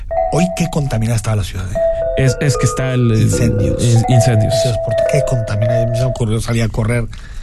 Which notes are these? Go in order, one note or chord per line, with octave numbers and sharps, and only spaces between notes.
E5
F#5
E5
C5
B4
A4
B4
C5
G5
F#5
E5
E5
E5
D#5
C5
D#5
D#5
E5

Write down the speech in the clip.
Hoy, ¿qué contaminada estaba la ciudad? eh? es, es que está el Incendios. el- incendios. Incendios ¿Qué contaminada? Me ocurrió salir a correr